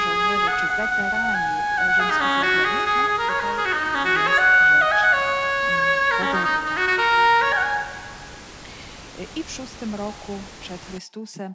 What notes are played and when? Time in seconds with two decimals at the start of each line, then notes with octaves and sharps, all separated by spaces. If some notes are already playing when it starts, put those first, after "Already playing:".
Already playing: G#4
0.48 F#5
0.70 F#5
0.91 F#5
1.02 F#5
1.13 F#5
1.24 F#5
1.34 G#5
1.78 F#5
1.89 F#5
2.00 G#4
2.10 D#4
2.21 C#4
2.43 F#4
2.65 G#4
2.86 G#4
3.08 G#4
3.19 A#4
3.29 C#5
3.40 A#4
3.57 G#4
3.65 F#4
3.73 D#4
3.95 C#4
4.05 F#4
4.16 G#4
4.27 C#5
4.39 F#5
4.81 D#5
4.92 G#5
5.03 F#5
5.13 C#5
6.11 A#4
6.22 C#4
6.33 D#4
6.44 D#4
6.65 D#4
6.77 F#4
6.87 F#4
6.98 A#4
7.42 C#5
7.53 G#5
7.58 F#5
7.63 G#5